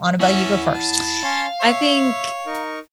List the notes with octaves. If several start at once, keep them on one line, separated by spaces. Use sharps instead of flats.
C#4 E4 E5 F#5
A5
C#4 C#5 F5 C6
C#5 E5
D#4 A#4 C#6